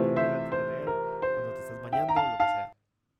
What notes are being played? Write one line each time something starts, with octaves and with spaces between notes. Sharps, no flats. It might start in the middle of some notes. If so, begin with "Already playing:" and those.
Already playing: C3 E3 A3 C4 F4
C5 E5
C5
A#4
C5
E5 G5
A#5
F5 A5
F5 A5